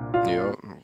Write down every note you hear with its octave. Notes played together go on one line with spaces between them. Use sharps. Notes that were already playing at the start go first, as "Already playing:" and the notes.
Already playing: C2 A#2 A#3 D4
F4 F5